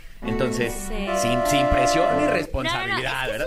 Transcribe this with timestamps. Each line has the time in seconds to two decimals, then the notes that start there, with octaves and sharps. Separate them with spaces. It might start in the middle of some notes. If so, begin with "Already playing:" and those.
0.22 B2 A3 F#4
0.57 G3 F#4
1.07 F4 D5 E5
1.43 D4 F5
2.06 F#2 D3 D4